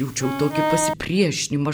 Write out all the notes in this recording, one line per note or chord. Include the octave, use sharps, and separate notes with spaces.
C#4
D#4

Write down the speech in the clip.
jaučiau tokį pasipriešinimą,